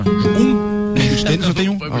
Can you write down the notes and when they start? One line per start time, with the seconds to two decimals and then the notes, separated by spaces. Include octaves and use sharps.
0.06 G#3
0.24 G#3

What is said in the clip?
Um No beach tênis eu tenho um.